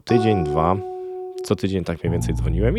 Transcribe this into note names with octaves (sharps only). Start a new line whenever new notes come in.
F#4
A#1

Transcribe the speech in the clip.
tydzień, dwa. Co tydzień tak mniej więcej dzwoniłem